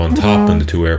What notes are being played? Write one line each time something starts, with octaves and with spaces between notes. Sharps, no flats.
B3
D#4
G#3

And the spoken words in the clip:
on top, and the two air